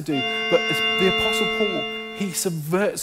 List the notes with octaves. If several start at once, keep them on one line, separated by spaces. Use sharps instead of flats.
A3 F5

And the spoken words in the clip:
do. But the Apostle Paul, he subverts